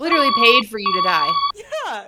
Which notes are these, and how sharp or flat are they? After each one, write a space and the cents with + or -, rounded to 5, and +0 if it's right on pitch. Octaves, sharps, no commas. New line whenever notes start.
C#6 +25
C#6 +30